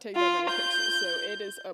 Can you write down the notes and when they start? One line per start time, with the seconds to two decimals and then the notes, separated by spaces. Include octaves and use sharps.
0.15 F4
0.51 G6